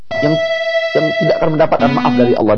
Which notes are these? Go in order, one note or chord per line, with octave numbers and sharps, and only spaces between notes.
E5
B3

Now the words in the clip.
yang yang tidak akan mendapatkan maaf dari Allah